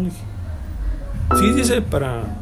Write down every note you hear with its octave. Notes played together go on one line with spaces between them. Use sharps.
B2 E6